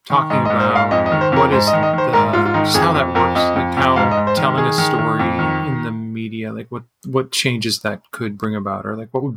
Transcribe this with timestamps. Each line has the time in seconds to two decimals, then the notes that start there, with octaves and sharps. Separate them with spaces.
0.10 D#3
0.30 G#2 D#5
0.45 D#5
0.50 G#2
0.60 C5
0.70 G#2
0.75 F5
0.91 F2 D#5
1.06 D#5
1.11 D#3
1.21 C5
1.32 F2 A#4
1.52 G#2 C5
1.67 D#5
1.73 D#3
1.83 D#5
1.93 D#3 C5
2.13 G#2 A#4
2.33 G#2 F4
2.45 F4
2.54 D#3 D#4
2.74 F2 G#4
2.94 F2
3.15 F2 A#4
3.35 F2 D#5
3.56 F2
3.77 F2
3.96 G#2 F5
4.11 D#5
4.17 G#2
4.27 C5
4.37 D#3
4.57 D#3 G#4
4.78 D#3
4.98 D#3
5.19 F2
5.39 D#3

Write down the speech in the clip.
talking about like what is the, just how that works, like how telling a story in the media, like what what changes that could bring about, or like what would